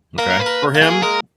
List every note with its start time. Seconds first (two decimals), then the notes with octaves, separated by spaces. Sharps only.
0.18 A#3 A#4
0.39 B4
0.46 A#4
0.75 A#3
0.82 G#4
1.03 G#3 A#4